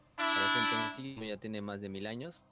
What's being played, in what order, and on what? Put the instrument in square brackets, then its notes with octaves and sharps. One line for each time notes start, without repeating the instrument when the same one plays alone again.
[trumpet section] D4 E4